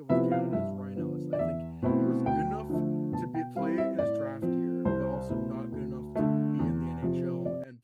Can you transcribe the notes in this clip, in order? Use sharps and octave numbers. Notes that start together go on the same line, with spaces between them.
C3 F3 B3 E4 E5
F5
G2 E5
D3 F3 B3
D5
E2 E5
B2 A3 C4 E4
D2 G5
D3 F3 A3
B2 A5
G5
G3 C4 E4 F5
E5
A2 D5
F3 C4
C2 C5
B2 A3 E4
D2
D3 A3
E2
C3 F3
C3 D5